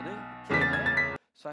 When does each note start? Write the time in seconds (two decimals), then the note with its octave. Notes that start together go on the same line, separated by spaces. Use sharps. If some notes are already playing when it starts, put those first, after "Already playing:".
Already playing: B1 B2
0.50 E2 C#3 G#3 B6
0.61 A6
0.73 G#6
0.86 A6
0.97 B6